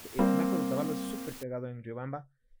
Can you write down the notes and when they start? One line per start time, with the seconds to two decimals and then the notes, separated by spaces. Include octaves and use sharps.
0.19 G3 A#3 C4